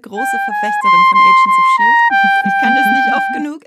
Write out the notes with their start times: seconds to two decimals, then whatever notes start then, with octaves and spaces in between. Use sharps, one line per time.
0.17 G5
0.50 G#5
0.83 C6
1.14 C6
1.46 C6
1.79 A#5
2.11 G5
2.43 G5